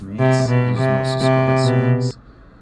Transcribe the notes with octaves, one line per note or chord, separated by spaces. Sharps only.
C3
B2
C3
C3
B2